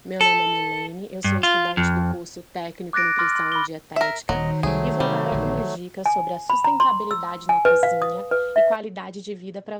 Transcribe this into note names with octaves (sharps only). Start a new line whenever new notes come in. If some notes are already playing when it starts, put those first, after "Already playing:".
A4
G2
F4
F2
D6 F#6 A6 A#6 D7
C6 D6 F6 A6 A#6
C6
B5 D6 G7
A#4 E5
D#1 D#3 F#3 C5 D#5
C2 F#3 G3 A3 G#4
C3 G3
A#1 D3
G#5
B5
A#5
C6
E6
G#5
B4
F5
D#6
B4
E5